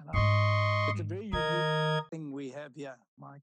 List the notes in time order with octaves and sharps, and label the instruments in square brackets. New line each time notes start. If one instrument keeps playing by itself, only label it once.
[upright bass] G#2 G#3 [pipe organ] D#5 C6 C#6
[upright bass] D#3 [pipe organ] A#4 D#5 G#6